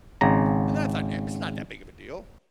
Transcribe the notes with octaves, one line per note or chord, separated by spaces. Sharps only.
G#1 C#3 A#5